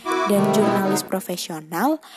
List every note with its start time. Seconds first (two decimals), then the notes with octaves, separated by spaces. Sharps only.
0.06 E4 F#4 D6
0.35 C3 D#3 G3 A3
0.60 B2 G3 G#3 B3 C4 E4
0.84 D3 F#3 B3 D#4